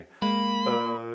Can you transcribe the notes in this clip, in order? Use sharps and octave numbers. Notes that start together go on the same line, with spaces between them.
G#3 A#3 B5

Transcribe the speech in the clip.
E,